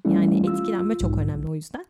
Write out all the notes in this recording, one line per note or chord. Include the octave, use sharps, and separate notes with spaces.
E3 G3 A3 C#4 E4
F4 E6
B1 G#2